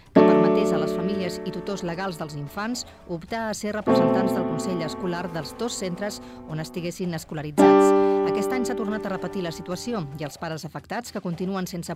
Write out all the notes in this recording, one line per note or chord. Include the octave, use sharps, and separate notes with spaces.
F#3 A3 D4
B2 A3 C4
G3 D4 G4